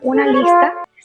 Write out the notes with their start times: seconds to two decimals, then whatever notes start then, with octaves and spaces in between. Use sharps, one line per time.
0.13 A4
0.23 G#4
0.33 C#5
0.42 F4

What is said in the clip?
una lista